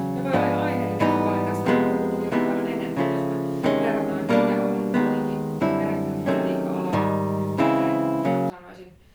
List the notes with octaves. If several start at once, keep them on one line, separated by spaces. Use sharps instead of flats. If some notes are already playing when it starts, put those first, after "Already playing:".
Already playing: E2 C#3 F#3
G#2 F3 G#3 B3 D4
G#2 E3 G3 B3 D#4
F2 C3 F3 G#3 B3
C3 E3 G#3 B3 D#4
C#3 F3 A3
E2 C3 D#3 G#3 C#4
B2 G3 A#3 D4
D#2 D#3 G#3 B3
F#2 D3 G3 C4 E4
C3 D#3 F#3 A3 C#4
G#2 D#3 G3
C#3 E3 G#3 C4 E4
C#3 F#3 A#3